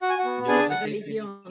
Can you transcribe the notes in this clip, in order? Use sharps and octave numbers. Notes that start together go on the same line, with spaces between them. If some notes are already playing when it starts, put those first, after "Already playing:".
F#4 F#5
G#5
F#4 F#5
B3
D4 G#4 G#5
F#5